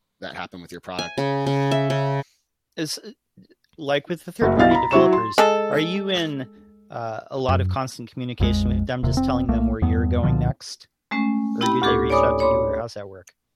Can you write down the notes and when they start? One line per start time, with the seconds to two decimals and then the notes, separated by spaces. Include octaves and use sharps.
0.99 G#5
1.18 C#3
1.46 C#3
1.71 E5
1.90 C#3
4.42 F#1 F#4 E5
4.57 B1 B2 E4 F5 A6
4.71 A#5 B5
4.91 F#3 E4 C#6 E7
5.13 C6
5.38 G#3 A4
7.49 F#2
8.40 A#1 F2 D#3 G#3
9.03 D#1 D#2 C3
9.17 F1 C4
9.48 B1 A3 A#3
9.82 E2 G2 B3
10.23 C2 A#2 D3 F3
11.11 G#3 A3 C#4
11.61 C4 E4 G4 G5 B5
11.82 D2 A2 G4 A4 D6 G#6
12.10 C#5 D5 G#5 B5 D6 D#6
12.40 C#5 B5 C6 D6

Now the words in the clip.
that happen with your product. Is like with the third party developers, are you in uh, a lot of constant communication with them, just telling them where you're going next, or do they reach out to you, or how's that work?